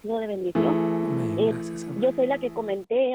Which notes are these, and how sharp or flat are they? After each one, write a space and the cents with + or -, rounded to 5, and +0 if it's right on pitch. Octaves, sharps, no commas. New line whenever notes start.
E3 +30 A3 +0 G#4 +0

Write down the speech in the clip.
sido de bendición. Eh, yo soy la que comenté